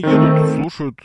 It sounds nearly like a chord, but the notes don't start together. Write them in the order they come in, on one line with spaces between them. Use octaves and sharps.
D#3 C4 A3